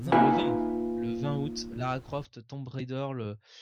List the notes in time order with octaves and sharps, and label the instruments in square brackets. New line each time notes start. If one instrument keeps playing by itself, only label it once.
[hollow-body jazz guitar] A#3 D#4 F4 B4 E5 G#5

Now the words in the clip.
20. Non, le 20. Le 20 août, Lara Croft, Tomb Raider, le,